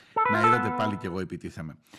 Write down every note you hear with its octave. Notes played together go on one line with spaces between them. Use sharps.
A4
B4
F4
A4
B3